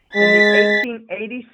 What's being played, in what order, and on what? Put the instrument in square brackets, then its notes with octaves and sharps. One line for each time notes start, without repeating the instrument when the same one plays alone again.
[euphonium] G#3 [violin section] A6 B6